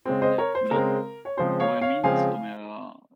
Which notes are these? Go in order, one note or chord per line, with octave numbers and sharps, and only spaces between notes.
C#3 G#3 C4
C5 D#5
A#4 C#5
C5
C#3 G#3 C4 A#4
C#5
C#3 F3 G#3 C4 C5
C#5 F5
C#5 F5
C#3 F3 G#3 C4 F5 G#5